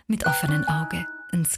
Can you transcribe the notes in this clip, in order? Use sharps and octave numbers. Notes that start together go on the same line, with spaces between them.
B4 G5 A#5 F#6
C#4 D5
D#4 E4 G#5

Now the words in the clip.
mit offenen Auge ins